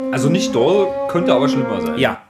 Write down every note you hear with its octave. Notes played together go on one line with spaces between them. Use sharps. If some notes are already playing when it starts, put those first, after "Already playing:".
Already playing: C4
C#4
C4
A#3